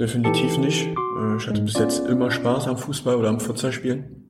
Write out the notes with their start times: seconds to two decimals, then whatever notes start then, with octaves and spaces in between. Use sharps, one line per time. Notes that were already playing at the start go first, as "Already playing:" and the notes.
0.24 E3 D#4 G4 A4 A5 C#7
0.96 F#4 C6 D6
1.50 G#2 G#3
1.75 B3 C#4 F4 D5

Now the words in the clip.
Definitiv nicht. Äh, ich hatte bis jetzt immer Spaß am Fußball oder am Futsalspielen.